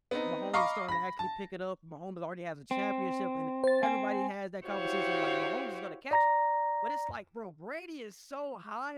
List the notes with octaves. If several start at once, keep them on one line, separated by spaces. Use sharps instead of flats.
B3 C4 D#4
D#5 F5 A#5 B5 C#6 D6
B5 A#6
A5
C4
C5 A6
C4 G#5
E4 F#4 G4 C5 C#5 F5
D5 A#5 A#6